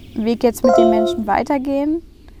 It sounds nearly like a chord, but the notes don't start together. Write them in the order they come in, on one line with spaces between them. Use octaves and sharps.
C5 F5 E5 F4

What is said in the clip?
Weg jetzt mit den Menschen weitergehen